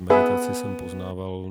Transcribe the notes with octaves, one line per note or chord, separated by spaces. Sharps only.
B3 G#4 B4 E5